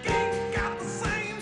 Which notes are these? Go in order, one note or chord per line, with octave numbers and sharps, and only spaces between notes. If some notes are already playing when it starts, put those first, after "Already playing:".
F#2 F#3 G4 A#4
A#2 G3